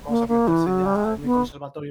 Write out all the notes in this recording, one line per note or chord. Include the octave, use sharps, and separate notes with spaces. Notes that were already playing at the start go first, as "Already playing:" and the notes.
A#3
A#3
E3
F#3
G3
G#3
A3
B3